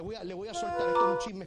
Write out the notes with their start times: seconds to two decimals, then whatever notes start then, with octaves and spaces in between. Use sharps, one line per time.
0.54 F4
0.74 B4
0.95 A#5 D6